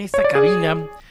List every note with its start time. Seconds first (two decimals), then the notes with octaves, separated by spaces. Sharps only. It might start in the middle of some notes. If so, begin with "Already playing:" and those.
0.14 C#5
0.24 D5
0.35 G#4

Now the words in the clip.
esta cabina